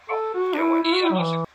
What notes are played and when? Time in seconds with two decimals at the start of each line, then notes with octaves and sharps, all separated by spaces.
0.10 A4
0.34 F#4
0.53 D4
0.59 E4
0.83 E4
0.94 F#4
1.04 E4
1.12 F#3
1.19 E3